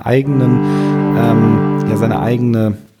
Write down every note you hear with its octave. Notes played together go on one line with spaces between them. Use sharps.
D3 G3